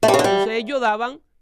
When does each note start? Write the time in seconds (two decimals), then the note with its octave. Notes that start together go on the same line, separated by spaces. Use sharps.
0.03 A3
0.08 G3
0.14 C#3
0.19 D3
0.24 G3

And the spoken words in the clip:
Entonces ellos daban